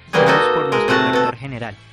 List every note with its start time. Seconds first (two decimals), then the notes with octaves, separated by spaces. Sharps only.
0.13 E3 G3 A#3 F#4 G#4
0.26 A#3 D#4 F#4 A4 D#5
0.72 G#3 A#4
0.88 C3 A3 F#4 F#5 A5
1.13 B2 A4